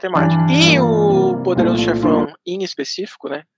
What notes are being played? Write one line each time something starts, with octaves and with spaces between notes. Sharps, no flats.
G2 E3 G3 D4
G2 E3 A#3 F4
C3 G3 A#3
C2 A#2 F3 A3
D3 F3 A#3 F4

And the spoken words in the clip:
temática. E o Poderoso Chefão, em específico, né?